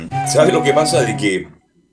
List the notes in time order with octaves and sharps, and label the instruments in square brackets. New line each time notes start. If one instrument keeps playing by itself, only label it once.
[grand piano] C#3 [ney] G5
[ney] F#5
[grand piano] B3 [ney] F5
[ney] F#5
[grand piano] D4
C#3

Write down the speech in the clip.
¿Sabes lo que pasa? De que